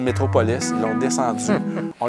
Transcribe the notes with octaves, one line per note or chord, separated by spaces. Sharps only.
G2
E3 F#3
B3
B3
E3 G3 G#3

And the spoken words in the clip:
Métropolis. Ils l'ont descendu. on